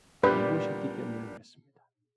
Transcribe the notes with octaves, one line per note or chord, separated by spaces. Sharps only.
A#2 G3 B3 D4 G4 B4